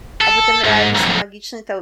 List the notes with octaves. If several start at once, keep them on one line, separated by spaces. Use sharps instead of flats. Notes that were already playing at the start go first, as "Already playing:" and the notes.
A4
G#2
B1 F2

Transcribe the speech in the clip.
a potem realizm magiczny